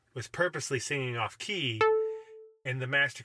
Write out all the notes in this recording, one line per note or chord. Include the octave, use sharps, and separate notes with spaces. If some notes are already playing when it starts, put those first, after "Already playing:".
A4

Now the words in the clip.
was purposely singing off key, and the master